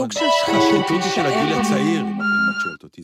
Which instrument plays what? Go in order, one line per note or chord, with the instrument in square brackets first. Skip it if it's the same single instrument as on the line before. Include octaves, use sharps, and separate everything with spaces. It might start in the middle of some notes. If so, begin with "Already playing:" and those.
[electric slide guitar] D5 [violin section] E5 B5
[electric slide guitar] E4 G4 G#4 [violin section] C#5 F#5 B5
[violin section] F#4 G4 [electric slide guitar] F#5
[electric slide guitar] G#3
[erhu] F6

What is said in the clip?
סוג של שחיתות, השחיתות היא של הגיל במ- הצעיר, אם את, אם את שואלת אותי.